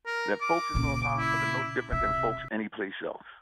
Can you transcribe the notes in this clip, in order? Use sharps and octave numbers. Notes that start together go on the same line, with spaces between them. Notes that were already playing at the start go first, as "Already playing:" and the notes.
A#4
D6
A#2 C#3
E4
C3 E5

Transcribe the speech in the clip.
that folks in North Hartford are no different than folks anyplace else.